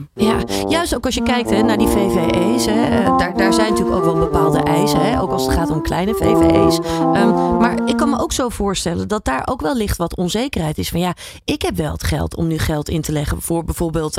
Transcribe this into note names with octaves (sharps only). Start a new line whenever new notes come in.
A#2 G4
G2
A#3
A3
A2 A#3
C4
D4
A#2 D4
E4
F4
E4
D4
A#3
F3 C4
A#3 E4
A#3 F4
F4
E3 G4
G4
A4
D3 G4
C4
D4
C4
C4
C3 C4
D4
D4
E4
G4
E3 G4
E4
G4
F4
E3 E4
C4
F3 A#3
C4
A#3
A#3
A#3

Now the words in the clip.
Ja, juist ook als je kijkt hè, naar die VVE's. Hè, eh, daar, daar zijn natuurlijk ook wel bepaalde eisen. Hè, ook als het gaat om kleine VVE's. Um, maar ik kan me ook zo voorstellen dat daar ook wel ligt wat onzekerheid is. Van ja, ik heb wel het geld om nu geld in te leggen voor bijvoorbeeld